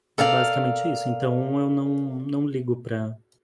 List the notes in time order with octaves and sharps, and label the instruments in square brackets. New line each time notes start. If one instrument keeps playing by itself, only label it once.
[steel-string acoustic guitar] A4 A#4 D5 F5